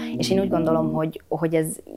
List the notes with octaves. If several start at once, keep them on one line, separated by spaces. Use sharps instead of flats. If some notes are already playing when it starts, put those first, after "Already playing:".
Already playing: A#3 D#4
B2
B1
D#4
A#3